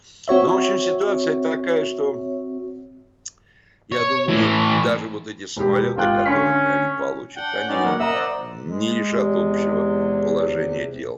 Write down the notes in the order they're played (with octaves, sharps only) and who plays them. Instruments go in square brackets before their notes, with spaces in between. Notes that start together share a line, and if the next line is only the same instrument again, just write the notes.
[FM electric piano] C4 F#4 C#5 E5
[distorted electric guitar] C#5
A2 E3
[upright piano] E1 G4
[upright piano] G#1 G5 F#6 [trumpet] F4
[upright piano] D3 C#6 B6 [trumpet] C#4
[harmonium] D4 [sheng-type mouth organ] F#5 G5
[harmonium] C#4
[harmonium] F#3 B3 [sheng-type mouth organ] C#4 D#4 D5
[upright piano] A#3 [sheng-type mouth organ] F#5
[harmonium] A#4 [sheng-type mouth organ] D#5 F#5 E6 [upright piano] E5 A#5
[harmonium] C5 D5
[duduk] G#3
[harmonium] E2 C3